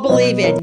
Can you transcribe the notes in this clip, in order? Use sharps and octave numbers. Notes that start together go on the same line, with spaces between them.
C#5
B2 F#3 B4 D#5
A#4 C#5